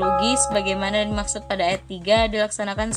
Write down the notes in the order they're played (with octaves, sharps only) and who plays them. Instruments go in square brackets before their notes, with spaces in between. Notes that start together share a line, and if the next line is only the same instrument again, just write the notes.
[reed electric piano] C#5 G#5 D#6 E6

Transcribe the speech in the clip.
rugi sebagaimana dimaksud pada ayat 3 dilaksanakan